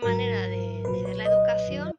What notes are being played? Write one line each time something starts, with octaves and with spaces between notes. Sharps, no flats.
G#1 G#2 F#3 A#4
B1 A#2 F#3 B4
C#5
D#5
F#2 D#3 F#3